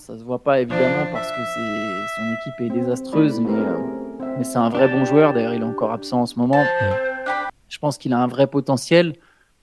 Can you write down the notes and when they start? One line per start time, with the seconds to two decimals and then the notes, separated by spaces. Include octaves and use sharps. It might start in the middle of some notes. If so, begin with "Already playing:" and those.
0.70 F3 D4
1.15 E5
2.70 C4
3.13 A3 E4 D5 B5
3.45 A3 B3 C4 G4 A4 A#4
3.59 C4 C#4 G#4
4.20 C4 E5
4.75 D4 G4 A5
6.53 C5 A5
6.91 C4
7.26 D4 G4 B5